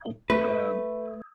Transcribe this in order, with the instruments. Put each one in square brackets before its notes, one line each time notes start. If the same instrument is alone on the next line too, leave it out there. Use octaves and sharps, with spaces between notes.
[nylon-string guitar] A3 [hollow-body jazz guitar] B4